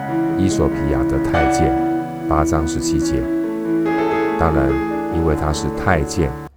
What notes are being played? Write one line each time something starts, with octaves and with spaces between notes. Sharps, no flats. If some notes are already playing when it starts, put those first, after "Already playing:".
Already playing: C#3 G#3 F#5
E3
C#3
G#3
C#3
E3
C#3
E4 D5 F#5
E3
B3
E3
E4
E3
B3
E3
C#4
E4
A3
E3
C#4 G#4
A4
E4 G#4
A3
E3
A3 G#4
D4
F#3
D3
A3
D4
F#3
D3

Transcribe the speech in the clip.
伊索比亚的太监，八章十七节。当然，因为他是太监，